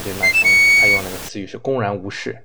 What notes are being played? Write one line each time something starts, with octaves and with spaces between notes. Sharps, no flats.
C7
E7
C#7